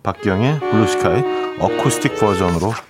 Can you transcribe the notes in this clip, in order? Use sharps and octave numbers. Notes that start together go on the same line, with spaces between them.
G#4
D4 F#4
D#4
A#2 D#4 F#4
E2 A4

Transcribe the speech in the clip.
박기영의 Blue Sky 어쿠스틱 버전으로